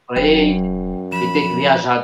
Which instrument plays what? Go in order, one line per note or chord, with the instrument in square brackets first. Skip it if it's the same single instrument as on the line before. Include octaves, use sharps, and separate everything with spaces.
[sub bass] E1 [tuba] F#2 [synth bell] F#3 G5
[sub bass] F3 [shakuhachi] B5 [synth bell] E7